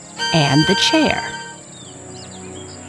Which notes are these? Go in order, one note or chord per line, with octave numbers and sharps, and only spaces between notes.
A#4 G6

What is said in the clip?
and the chair.